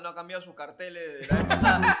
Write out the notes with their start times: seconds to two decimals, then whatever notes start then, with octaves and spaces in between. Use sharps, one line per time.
1.31 D#1 F#2 F#3 G#3
1.44 F2
1.60 F1 F2 A3 B3
1.73 F2 F#3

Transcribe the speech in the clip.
no ha cambiado sus carteles de la vez pasada.